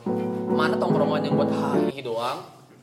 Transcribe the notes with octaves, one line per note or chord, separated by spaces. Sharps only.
A2 F#3 B3
A2 F#3 B3
A2 E3 G#3 C4
A2 E3 G#3 C4
F#3 A3 D4 F4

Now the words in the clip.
mana tongkrongan yang buat hahihi doang